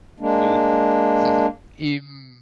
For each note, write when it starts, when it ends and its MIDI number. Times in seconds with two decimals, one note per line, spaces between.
0.20 1.46 56
0.20 1.46 58
0.20 1.46 62